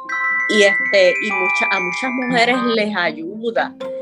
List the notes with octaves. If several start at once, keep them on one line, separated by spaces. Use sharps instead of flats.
C6 E6 G6 B6
B6
C7
B6
C7
C#7
D7
D#7
G#5 B5 D6 D7
D7
D7
C#7
C7
A6
A#6
C6 D#6 G6